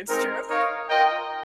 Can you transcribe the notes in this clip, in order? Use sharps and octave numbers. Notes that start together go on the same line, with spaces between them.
G#3 C4 D#4 A#4
D#4 A#4 C#5 F5
F4 A#4 D#5 G5